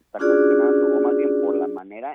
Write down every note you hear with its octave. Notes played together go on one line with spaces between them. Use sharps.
C#4 D4 F4 F#4 G#4 D5